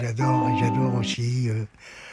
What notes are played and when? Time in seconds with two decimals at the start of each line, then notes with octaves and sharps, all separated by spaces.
0.21 D#4 A5
0.41 C4
0.62 G3
0.82 G3